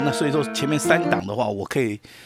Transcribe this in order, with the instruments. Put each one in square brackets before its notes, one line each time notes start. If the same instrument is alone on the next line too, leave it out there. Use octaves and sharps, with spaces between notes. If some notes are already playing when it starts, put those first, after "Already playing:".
Already playing: [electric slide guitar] A3 [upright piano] A#3
[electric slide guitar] E4
A3
E4
[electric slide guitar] F3 [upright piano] F4
[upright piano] D4